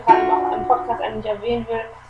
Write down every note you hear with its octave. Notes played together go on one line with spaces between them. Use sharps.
D4 F4 F#4